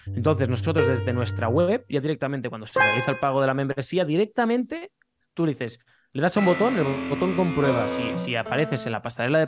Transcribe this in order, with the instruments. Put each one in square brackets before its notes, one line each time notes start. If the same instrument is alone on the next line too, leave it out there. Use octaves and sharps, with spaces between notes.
[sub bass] G2
[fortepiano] A#4
[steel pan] C5 G#5
[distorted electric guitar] F2 E5
[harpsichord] B3 C#4 D#4
A3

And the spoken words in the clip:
Entonces nosotros desde nuestra web, ya directamente cuando se realiza el pago de la membresía, directamente tú le dices, le das a un botón, el botón comprueba si, si apareces en la pasarela de